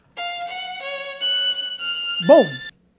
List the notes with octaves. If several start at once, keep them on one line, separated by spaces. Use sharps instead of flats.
F5
F#5
C#5
F#6
F6
A6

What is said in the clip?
Bom,